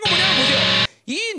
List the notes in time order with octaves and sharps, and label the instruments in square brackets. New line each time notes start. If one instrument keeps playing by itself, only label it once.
[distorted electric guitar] F#3 G#3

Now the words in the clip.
건 뭐냐면 보세요. 이